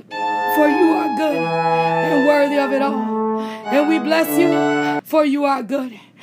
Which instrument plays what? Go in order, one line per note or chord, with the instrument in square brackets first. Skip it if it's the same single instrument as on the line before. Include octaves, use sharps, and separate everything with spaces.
[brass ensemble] G#2 [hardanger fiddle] A5
[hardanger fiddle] G#5
[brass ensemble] E3 [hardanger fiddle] G#5
[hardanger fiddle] A5
[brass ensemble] G#3
A3
[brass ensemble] G#3 [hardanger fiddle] F#5
[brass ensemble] E3
[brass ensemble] D3 [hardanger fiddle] E5
[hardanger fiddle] F#5